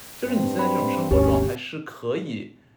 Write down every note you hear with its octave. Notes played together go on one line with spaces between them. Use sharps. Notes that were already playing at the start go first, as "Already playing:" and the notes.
G2 C4
B5
G1 D2 C#4 G4